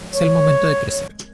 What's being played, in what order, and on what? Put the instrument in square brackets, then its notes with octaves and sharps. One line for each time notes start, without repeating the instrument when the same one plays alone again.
[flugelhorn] C#5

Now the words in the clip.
Es el momento de crecer.